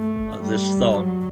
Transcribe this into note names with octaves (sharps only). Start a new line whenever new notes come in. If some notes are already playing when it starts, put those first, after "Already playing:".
Already playing: A3
G3
F#3